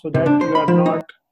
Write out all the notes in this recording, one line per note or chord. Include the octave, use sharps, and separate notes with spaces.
C3
D4
C5
B5
F3
D#4